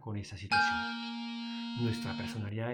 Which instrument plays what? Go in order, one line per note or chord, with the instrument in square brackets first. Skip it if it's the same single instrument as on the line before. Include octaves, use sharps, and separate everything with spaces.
[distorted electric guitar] A#3 [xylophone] G#5 F6 G6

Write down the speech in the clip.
con esa situación. Nuestra personalidad